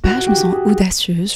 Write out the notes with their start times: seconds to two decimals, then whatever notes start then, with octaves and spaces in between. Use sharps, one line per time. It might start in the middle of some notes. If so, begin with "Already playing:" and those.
0.04 F#4
0.27 G4
0.53 G#4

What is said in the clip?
pas, je me sens audacieuse,